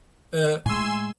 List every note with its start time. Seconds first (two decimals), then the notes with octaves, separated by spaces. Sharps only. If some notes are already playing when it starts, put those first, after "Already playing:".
0.66 A2 G#3 G#5 C6 E6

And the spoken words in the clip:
É,